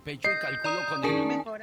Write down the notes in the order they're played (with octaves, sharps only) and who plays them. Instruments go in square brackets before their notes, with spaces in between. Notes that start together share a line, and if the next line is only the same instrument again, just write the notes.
[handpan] D#5 [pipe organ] G6 [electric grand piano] C7
[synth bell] D5 A#5 D#6
[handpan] D#3 D4 [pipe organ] C#4 [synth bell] G#4 A#4 A5